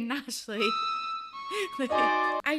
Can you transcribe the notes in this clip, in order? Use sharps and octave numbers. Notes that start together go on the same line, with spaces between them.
D#6 E6
C#6
D#4 F#4 C5 D5 D#5 G#5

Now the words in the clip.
and Ashley? like, I